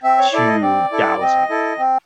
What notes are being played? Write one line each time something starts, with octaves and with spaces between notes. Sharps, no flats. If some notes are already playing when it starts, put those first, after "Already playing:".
C4 E5
C#5
E4 A4 D5
D#5
C4 D5
E4 A4
C4 D#5
E4 A4
C4